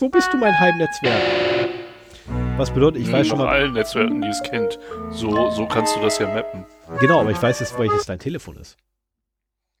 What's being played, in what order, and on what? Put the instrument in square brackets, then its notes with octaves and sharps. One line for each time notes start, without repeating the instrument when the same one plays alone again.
[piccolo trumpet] F#4
G#5
[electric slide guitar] F4 F#4 C5 D5 F#5
[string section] B1 B2
[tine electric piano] F3
D#4
G5
G#1
D6
E5
A#3
D4
F5
C#5
A#4
[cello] E2 A3 [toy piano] A4
[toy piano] D#5 C6
[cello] D#4 G#4 [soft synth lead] A5
[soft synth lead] E5
[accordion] E2
C#5
E2
F3
D5
D5
B2
G#4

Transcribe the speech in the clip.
Wo bist du mein Heimnetzwerk? Was bedeutet, ich nee, weiß schon mal. allen Netzwerken, die es kennt. So, so kannst du das ja mappen. Genau, aber ich weiß jetzt, welches dein Telefon ist.